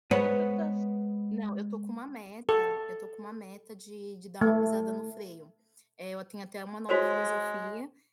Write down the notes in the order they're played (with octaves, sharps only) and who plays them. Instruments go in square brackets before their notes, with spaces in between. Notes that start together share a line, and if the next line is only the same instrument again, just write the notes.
[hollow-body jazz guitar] G#3 C5 C#5 [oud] B3
[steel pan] A4
A3
[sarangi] G#3 [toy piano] F#4 C5 C#5